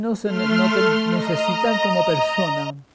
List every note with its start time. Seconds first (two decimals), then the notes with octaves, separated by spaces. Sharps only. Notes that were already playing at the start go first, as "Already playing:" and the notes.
0.23 A3 C6 F6
1.12 D#5 A#5